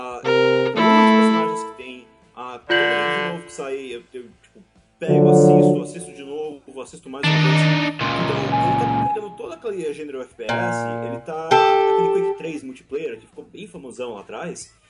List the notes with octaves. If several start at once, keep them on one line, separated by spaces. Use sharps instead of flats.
C3 A#4
A3 E4 A4
G2 D3 F4 G6 F#7
D3 F3 F#3
D#3 D4 D#4
C#2 A#2 C6
G#5
A#2
G4 A4